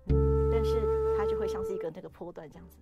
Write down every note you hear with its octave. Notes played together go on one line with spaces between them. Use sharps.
C#2 A4